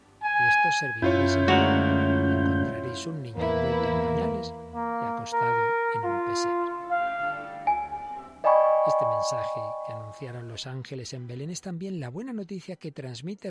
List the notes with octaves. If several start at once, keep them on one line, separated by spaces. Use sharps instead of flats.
G#5
F#2 C#4 E4 F4 C#5 G6
D2 G#3 F#4 A#4
E2 A#3 E4 B4
A#3
A#4
F4
F5
G#5
D5 D#5 G5 G#5 B5 C#6